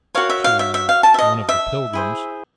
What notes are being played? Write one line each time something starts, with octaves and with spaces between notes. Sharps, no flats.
F#4 A#4 C#5 F5
E5
F5
E5
E5
F5
A5
E5
D#5
E5
E4 G#4 C5